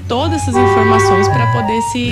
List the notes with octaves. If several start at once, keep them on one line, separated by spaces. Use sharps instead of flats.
G#5
F#4 G4 B5 C#6
C#5 D#5 G5 B5
A#5